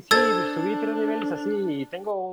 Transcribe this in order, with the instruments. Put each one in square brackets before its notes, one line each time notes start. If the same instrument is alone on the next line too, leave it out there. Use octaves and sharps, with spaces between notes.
[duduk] D4 [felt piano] A4 C5 [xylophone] E6 G#6 A6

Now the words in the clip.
sí, subí tres niveles así y tengo